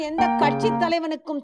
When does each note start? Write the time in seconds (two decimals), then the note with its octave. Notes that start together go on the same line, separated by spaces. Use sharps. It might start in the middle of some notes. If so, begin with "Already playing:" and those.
0.18 A#3 G5
0.41 C#3
0.63 A#3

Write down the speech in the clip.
எந்த கட்சி தலைவனுக்கும்